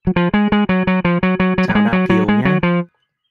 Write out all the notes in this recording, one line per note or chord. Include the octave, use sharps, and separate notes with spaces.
F#3
F3
G#3
G#3
F#3
F#3
F3
F#3
F#3
F#3
F#3
G#3
F#3
F#3
G#3
F#3
F3